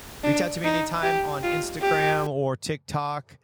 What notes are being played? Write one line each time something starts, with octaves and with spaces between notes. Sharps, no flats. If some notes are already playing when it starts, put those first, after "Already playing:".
D4
D#4
G4
F4
G4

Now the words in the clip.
reach out to me anytime on Instagram or TikTok.